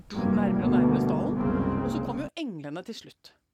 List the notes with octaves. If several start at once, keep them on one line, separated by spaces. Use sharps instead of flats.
F1 G2 C3 F#3 G3 A#3
G1 D2 B2 G3 A#3
F#1 C2 C#3 G#3 A#3 C4